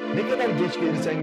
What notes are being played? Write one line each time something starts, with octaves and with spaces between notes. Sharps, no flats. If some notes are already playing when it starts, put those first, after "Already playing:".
Already playing: A3 D4 F4 B4 D5
E3 A3 C4